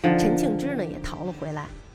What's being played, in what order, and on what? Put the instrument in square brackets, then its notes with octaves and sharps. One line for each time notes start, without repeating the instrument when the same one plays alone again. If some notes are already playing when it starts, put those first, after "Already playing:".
[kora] D3 D#3 F3